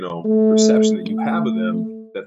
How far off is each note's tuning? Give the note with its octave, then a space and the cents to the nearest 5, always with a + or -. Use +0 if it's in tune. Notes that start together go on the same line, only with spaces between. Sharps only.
A3 -15
A3 +10